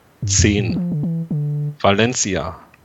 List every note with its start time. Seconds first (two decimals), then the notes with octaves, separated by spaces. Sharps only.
0.22 G2
0.40 F2
0.58 A2
0.70 E3
0.76 F3
0.92 D3
1.03 E3
1.31 D3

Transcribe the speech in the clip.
10 Valencia